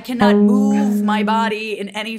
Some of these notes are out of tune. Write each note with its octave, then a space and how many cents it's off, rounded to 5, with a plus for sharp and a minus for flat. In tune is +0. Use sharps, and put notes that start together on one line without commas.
G#3 -10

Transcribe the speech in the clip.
cannot move my body in any